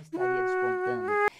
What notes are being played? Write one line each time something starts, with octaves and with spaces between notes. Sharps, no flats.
E4
F#4
G#4